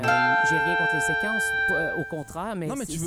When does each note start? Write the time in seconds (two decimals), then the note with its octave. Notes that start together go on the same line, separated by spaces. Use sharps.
0.03 A4 F5 G5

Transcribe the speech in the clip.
Euh, J'ai rien contre les séquences, euh, au contraire, mais, Non, mais c'est tu veux